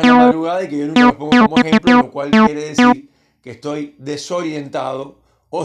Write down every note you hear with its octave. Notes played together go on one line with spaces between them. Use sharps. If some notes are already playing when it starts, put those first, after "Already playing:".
B3
B3
B3
A3
B3
A3
B3
A3
B3